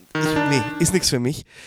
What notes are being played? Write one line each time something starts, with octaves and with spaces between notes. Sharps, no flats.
D#3
D#3
D4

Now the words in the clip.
ich, nee, ist nichts für mich.